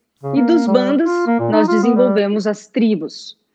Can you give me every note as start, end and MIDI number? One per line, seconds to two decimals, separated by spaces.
0.23 0.34 49
0.36 0.65 58
0.67 0.93 55
1.06 1.23 65
1.27 1.36 58
1.39 1.51 46
1.52 1.67 63
1.68 1.80 65
1.83 1.92 59
1.96 2.16 55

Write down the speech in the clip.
E dos bandos, nós desenvolvemos as tribos,